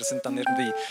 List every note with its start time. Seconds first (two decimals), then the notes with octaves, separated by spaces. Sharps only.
0.01 C#5
0.27 C#4
0.46 C4 G5
0.65 A4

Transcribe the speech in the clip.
Das sind dann irgendwie